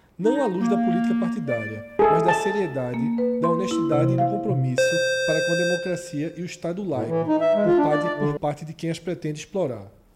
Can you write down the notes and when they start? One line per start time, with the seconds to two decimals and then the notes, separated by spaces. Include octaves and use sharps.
0.23 D#4
0.61 A#3
1.48 D5
1.99 G#4 A4
2.28 A5
2.94 A#3
3.18 B4
3.44 C6
3.71 E4
3.92 C3
4.18 F5
4.78 C5
6.94 A2
7.07 E3
7.28 D#4
7.41 E5
7.54 G#3
7.66 F4
7.78 D4
7.91 D5
8.04 D5
8.17 D3